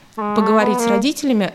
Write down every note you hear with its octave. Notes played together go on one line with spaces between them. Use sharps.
A3
G#3
A3
B3
A#3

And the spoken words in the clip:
поговорить с родителями.